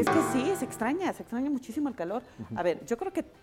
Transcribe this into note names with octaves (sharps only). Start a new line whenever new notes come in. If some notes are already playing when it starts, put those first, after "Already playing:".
D#2 A2 F#4 G4 F#5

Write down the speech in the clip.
Es que sí, se extraña, se extraña muchísimo el calor. A ver, yo creo que